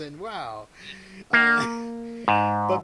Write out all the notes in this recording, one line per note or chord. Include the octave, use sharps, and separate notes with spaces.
A#3
G#2